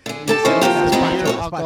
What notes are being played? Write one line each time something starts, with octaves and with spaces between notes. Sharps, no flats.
D3 G#4
G4 A4 A5
C#4 D#4 E4 C5
F3 F#3 A#3 G4
F2 B3 C4 D#4 E4
F#4 A4 C#5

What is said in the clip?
y si eres un Gazpacho, severe gazpacho.